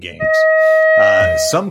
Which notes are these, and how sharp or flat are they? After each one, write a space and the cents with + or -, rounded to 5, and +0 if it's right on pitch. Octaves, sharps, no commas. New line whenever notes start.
D#5 +30